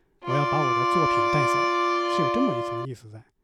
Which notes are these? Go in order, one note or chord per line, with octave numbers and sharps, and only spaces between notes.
F4 D5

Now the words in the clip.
我要把我的作品带走。是有这么一层意思在，